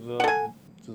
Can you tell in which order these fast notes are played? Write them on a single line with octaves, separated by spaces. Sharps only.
F#5 A4 G#5